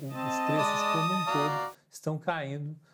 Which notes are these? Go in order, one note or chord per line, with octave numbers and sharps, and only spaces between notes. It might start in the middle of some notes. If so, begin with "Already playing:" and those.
C4 D#5 A5
G#3 D5 D#6
F#4 D5 F5 A#5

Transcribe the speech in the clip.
os preços como um todo estão caindo